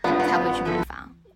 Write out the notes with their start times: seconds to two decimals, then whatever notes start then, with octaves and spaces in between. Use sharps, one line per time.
0.04 G2 D3 G3 B3 C4 F4
0.20 B3
0.65 F3 B3 E4 A4